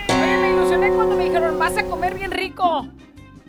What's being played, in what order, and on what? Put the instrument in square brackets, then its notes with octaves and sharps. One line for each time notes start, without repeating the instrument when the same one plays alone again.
[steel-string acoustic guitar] F#3 C4 F#4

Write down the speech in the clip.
oye, me ilusioné cuando me dijeron, vas a comer bien rico.